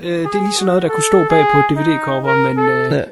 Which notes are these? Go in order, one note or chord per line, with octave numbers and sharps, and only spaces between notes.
G#4
F#4
A4
G#4
D#4
A#4
A4